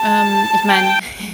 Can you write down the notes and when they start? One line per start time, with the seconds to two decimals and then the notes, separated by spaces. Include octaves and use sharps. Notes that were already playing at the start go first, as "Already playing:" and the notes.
Already playing: A5
0.69 G5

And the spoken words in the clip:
Ähm, ich meine,